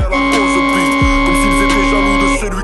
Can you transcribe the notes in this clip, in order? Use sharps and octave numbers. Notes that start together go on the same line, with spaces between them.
C#4 C6 C#6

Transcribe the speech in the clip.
à la cause bi. Comme s'ils étaient jaloux de celui